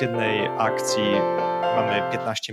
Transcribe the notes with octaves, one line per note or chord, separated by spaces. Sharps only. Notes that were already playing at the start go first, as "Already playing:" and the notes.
Already playing: F4 C5 F5
A4 D5
C3
A4 D5
D4 G4 C5
G4 C5
F3 C5
A4 D5
F4 A4 D5
C5 F5
C3
C5 F5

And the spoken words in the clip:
jednej akcji mamy 15